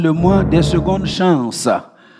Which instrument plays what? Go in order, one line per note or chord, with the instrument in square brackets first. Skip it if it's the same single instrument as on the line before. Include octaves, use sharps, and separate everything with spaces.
[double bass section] G#1 C#2 B2 D3 D#3 G#3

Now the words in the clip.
le mois des secondes chances.